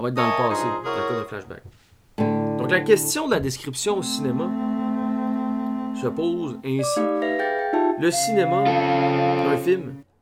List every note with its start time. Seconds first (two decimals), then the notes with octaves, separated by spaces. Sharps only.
0.17 A#4 C#5 D#5 E5 G#5 A5
0.49 G2 F3 D#4 G#4 A#5 C6
0.84 E4 F#4 G#4 A#4 C5 C#5
2.18 A2 D3
3.85 A3 C4
6.79 D5 D6
6.96 A3 D#4 G4 F5
7.22 B4 E5 F5 A#6
7.39 G#4 F5 G5 G6 A6
7.59 G5
7.73 D#4 F4 G4 E5 A5
8.12 C#3 F5
8.67 F4 A4